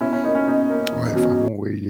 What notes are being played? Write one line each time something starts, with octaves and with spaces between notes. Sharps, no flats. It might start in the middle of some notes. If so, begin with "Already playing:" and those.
B2 C#4 E4
C#4
A#3 C#4 D#4
C#4
B2 D#4
A#3 C#4
E2
B2 F#3 C#4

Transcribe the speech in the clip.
Ouais, enfin bon,